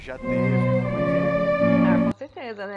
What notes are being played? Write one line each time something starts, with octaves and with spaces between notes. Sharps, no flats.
B2 F#3 B3 C5
C#3 F3 A3 C#4 D5
A2 F3 A#3 C#4